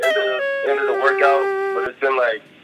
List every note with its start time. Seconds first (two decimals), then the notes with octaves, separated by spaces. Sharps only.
0.03 E5
0.11 D#5
0.39 C#5
0.67 G#4
0.94 G4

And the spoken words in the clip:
end of the end of the workout, but it's been like